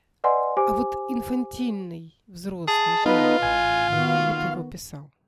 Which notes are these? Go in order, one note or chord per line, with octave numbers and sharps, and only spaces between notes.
B4 D5 D#5 F#5 G#5 C6
G4 C5 G#5 D6
G#4 A5
B3 D#4 F4 A4 B4 D#5
A1 G#5
D#3 B3 F#4 F5